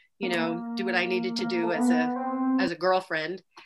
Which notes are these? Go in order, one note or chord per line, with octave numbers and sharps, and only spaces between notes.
A#3
A#3
A3
A#3
B3
C4